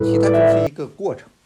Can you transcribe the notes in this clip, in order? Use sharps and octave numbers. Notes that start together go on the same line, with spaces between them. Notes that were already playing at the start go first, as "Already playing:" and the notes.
Already playing: A2 G3 A4 B4
D5
E5
E5